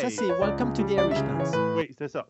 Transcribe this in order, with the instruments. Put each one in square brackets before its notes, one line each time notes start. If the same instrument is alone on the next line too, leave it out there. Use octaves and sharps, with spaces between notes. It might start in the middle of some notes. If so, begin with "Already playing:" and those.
[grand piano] B4
C#5
C#2 D5
C#3
G3
C#2 D5
E5
C#3
E3
C#5
A2 B4